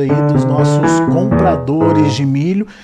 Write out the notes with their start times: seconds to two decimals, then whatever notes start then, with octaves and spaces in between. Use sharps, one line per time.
0.09 D3
0.34 C3
0.58 D3
0.83 E3
1.07 C3
1.31 E2
1.81 G#2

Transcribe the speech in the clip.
aí dos nossos compradores de milho